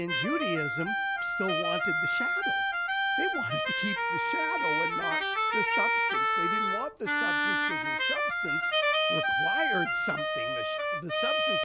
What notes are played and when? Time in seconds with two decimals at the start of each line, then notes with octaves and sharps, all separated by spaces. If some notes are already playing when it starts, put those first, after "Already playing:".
0.09 C5
0.24 D5
0.39 D#5
0.56 F5
0.86 G5
1.17 F5
1.49 D#5
1.64 D#5
1.80 F5
2.42 G5
2.73 F5
2.88 G5
3.34 F5
3.50 D#5
3.66 C5
3.97 A#4
4.59 A#4
4.90 A4
5.01 G4
5.11 D#4
5.21 G4
5.36 A4
5.51 A#4
5.67 A#4
6.10 G4
6.14 A4
7.07 D4
7.70 D#4
7.84 D#4
8.00 C5
8.16 D5
8.31 F5
8.47 F5
8.62 F5
8.72 D#5
8.82 D5
8.93 D#5
9.24 G5
9.86 F5
10.17 D#5
10.79 D5
11.10 D#5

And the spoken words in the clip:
in Judaism still wanted the shadow. They wanted to keep the shadow and not the substance. They didn't want the substance because the substance required something. The, the substance